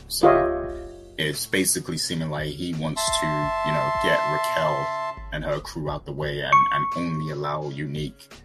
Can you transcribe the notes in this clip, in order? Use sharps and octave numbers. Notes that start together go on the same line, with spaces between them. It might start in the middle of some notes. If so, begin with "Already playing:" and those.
F4 G4 C#5 D#5 E5
E5 A5 C6
C#6